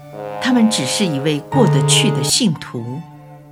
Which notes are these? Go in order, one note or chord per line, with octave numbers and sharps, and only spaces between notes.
G#2
D3 G#3 A#5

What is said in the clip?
他们只是一位过得去的信徒，